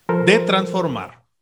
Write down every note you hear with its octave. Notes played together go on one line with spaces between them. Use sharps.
F3 A4 A#4 C5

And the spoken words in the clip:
de transformar.